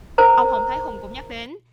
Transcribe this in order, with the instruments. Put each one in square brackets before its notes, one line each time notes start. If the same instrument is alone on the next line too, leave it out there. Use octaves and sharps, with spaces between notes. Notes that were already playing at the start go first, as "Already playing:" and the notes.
[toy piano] A#4 C5 A#5